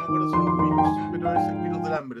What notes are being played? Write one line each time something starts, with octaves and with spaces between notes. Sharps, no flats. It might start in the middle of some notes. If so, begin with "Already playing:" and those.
Already playing: D6
D#3
F2 C6
C6
D#3 C6
A#5
G5
G#2 G#5
F3
F5
G#2 G5
F3